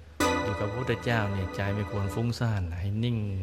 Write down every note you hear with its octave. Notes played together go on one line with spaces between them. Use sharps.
F2 D4 B4 D#6 B6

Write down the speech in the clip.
อยู่กับพระพุทธเจ้าเนี่ยใจไม่ควรฟุ้งซ่านให้นิ่ง